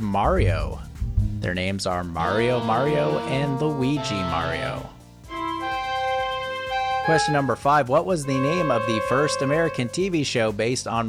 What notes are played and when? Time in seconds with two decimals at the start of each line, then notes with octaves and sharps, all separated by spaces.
0.24 C2
0.38 F#1 G2
0.61 D2
0.79 C#3
1.00 F#1 A#2
1.17 G#2
2.20 E3 A#3
3.96 C3 A4 E5
5.28 E4 C6
5.62 C5 G5
6.71 G5
7.04 A4 G#5
8.26 C5 C#5